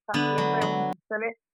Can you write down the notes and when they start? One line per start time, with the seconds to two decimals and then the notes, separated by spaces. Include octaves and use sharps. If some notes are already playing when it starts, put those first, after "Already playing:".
0.14 D3 B3
0.38 F#3
0.61 F#3